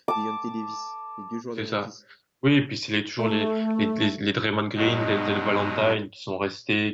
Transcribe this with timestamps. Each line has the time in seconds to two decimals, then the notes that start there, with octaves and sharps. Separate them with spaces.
0.08 A5 D6
3.18 A3
4.76 G2 B2 F#3 G#3 D#4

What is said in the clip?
Deontay Davis. Les deux joueurs de C'est ça. Oui, et puis c'est toujours les, les, les, Draymond Green, Denzel Valentine qui sont restés,